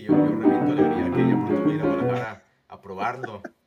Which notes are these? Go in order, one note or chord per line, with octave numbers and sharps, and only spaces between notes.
D#3 F#3 B3 D4
A2
F#3 B3 D#4 G4
D3
F#3 A#3 D#4 G4
F2
C3 F3 A3
G#2
F3 G#3 C#4
D#3
G#3 C#4 F4
B2